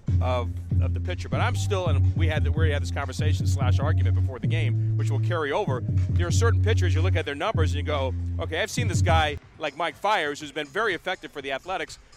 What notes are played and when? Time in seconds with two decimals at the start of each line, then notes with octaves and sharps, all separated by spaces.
0.08 F2
0.71 F2
1.33 G2
1.86 F2
1.95 F#2
2.16 F2
2.37 E2
2.57 F2
3.19 F#2
3.40 F#2
3.61 F#2
3.82 F#2
4.44 A2
5.67 G#2
5.89 F#2
6.09 F2
6.30 F#2
7.55 F2
8.78 G2
8.94 F#2
9.09 E2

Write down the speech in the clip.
of of the pitcher. But I'm still, and we had we had this conversation slash argument before the game, which will carry over. There are certain pitchers you look at their numbers and you go, okay, I've seen this guy like Mike Fiers, who's been very effective for the Athletics,